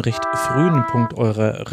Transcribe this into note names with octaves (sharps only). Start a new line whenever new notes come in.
E4 G4
E4